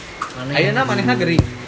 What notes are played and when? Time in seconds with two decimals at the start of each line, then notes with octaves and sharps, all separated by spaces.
0.56 C#3
0.85 B2